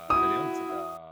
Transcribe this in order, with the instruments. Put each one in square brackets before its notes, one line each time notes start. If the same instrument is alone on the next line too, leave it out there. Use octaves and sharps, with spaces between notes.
[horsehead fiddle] E4 F#4 [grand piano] D#6